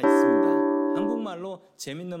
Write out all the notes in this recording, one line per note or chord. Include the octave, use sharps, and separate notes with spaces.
D4 E4 G4 C#5